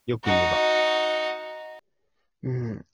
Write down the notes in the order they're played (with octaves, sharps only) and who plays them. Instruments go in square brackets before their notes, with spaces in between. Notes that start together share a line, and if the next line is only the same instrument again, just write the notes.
[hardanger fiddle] D#4 F#4